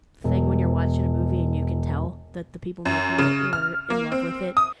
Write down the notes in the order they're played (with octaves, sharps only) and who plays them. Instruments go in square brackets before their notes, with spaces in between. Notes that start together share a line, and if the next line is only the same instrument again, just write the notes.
[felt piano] E1 B2
[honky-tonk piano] F#2
C#3
F6
A#3
C4
D#6